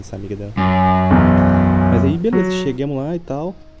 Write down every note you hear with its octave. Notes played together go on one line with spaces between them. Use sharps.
F#2
B1 E2
F#3